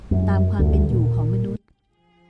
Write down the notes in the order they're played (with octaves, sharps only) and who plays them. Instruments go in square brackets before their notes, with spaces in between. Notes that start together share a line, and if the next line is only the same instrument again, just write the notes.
[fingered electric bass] F#2
D2
A#2